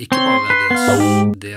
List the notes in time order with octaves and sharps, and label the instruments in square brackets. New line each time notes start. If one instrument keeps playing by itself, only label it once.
[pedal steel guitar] C4 C#5 [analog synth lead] C6
[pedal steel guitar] B4
B3 F5
[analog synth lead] G#2
[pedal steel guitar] G4